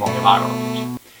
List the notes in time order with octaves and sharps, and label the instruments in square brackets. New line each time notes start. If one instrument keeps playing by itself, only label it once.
[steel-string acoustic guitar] B2 [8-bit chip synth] A3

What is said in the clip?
mange hverdager.